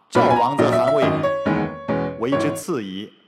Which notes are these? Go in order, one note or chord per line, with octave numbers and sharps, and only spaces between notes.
B1 A#2 F#3 C#4 B5
G#5
A#5
A#1 A#2 F#3 D#5
E5
E5
G#1 F#2 D#3 D#5
C#5
F#1 E2 D#3 G#3 B3
E2 B2 G#3 C#4
G#1 G#2 E3 C#5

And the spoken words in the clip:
赵王则韩魏为之次矣。